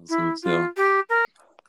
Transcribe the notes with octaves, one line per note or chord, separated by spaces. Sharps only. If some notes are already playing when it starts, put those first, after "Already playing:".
E4
F4
G4
A#4